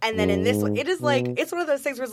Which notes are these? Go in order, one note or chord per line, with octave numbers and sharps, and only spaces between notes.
F#2
G#2
B2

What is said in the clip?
And then in this one it is like it's one of those things where it's